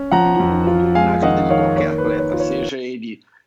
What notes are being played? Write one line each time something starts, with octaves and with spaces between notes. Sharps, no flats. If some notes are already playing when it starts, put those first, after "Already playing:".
Already playing: C#4
F3 F#5 A#5
F2
F4
G#3 F5 G#5
D#3 D#5 F#5
D#3 C#5 F5
A#3 C#5
B4
D#3
C#5
F4
C#5